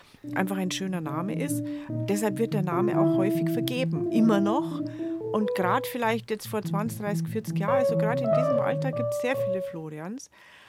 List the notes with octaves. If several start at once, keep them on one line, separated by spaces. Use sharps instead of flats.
B2 D4
C3
E3
C3 D#4
E3
A#2 D4
A#2 D#4
C3
D#3
C3 F4
D#3 E4
C3
E3
C3
E3
A2 F4
E4
E3 D#4
E4
A2
E3
D4
A#2 D#4
E4
A#2 A4
B4
A#2
A#2
A2
E3
A2
E3
A2
E3
A2 C#5
E3
C3
E5
D#3 D#5
D5
C3 C#5
D#3
A#2 D5
A#2 C#5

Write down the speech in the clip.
einfach ein schöner Name ist. Deshalb wird der Name auch häufig vergeben. Immer noch und gerade vielleicht jetzt vor 20, 30, 40 Jahren, also gerade in diesem Alter gibt es sehr viele Florians.